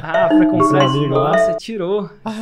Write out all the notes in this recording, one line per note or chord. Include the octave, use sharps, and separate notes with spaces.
E5
D#4
G4
C6
A4
E5